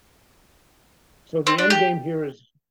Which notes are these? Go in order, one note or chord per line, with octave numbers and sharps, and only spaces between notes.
C4
D4
G4